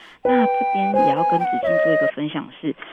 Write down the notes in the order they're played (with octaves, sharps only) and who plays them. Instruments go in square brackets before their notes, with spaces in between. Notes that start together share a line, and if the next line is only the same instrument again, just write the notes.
[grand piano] B4 [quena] G5
[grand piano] C5 [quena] G#5
[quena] G#5
G5
F#5
[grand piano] C#5 [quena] E5
[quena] D#5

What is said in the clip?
那这边也要跟子敬做一个分享是，